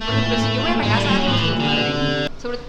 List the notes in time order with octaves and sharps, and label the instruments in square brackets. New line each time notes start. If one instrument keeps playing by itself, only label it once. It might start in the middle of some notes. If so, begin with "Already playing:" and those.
Already playing: [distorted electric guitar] A3
[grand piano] A2
A#2
A2
A#2
[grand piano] A2 [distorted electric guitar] G#3
[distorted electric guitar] G3
[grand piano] A#2 [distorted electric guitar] G3
[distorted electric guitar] F#3
[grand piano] A2 [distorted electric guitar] F3
[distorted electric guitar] E3
[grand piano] A#2
[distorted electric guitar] D3
[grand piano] B2
C3
C3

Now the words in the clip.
por ejemplo, si yo voy a la casa, hacen su desmadre. Sobre